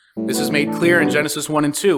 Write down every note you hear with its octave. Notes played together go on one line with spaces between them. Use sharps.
A2 G3
B3 F#4 B4
E3
A3 D4 A4
G2 C3
F#3 B3 D4 F#4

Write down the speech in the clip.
This is made clear in Genesis 1 and 2.